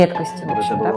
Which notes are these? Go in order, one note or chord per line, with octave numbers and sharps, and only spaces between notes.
A5
G#5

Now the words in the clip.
редкостью, в это общем, было да?